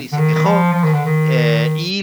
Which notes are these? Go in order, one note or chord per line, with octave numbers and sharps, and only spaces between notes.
D3
D#3
D#3
F3
F3
D#3
D3
D#3